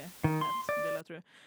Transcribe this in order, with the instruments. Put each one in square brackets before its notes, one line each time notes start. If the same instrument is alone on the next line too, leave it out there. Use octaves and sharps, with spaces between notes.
[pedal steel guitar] D#3
C6
D5